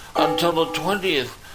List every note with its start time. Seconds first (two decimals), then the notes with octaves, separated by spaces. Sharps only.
0.15 D#4 B4 G5 G#5 D6